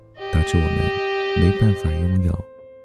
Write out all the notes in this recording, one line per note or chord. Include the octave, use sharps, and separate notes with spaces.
G4 D#5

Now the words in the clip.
导致我们没办法拥有